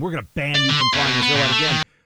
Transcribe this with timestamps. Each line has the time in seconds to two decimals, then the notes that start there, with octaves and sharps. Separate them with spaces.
0.56 D5
0.70 D3
0.81 C6
0.94 E2
1.06 B2
1.22 B3
1.35 A#2
1.52 A3
1.68 D#3